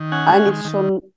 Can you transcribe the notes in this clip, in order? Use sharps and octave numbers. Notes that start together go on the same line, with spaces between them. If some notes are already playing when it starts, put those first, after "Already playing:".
Already playing: D#3
C#4 F#5 G#5
G#3
D#3
D#3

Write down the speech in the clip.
eigentlich schon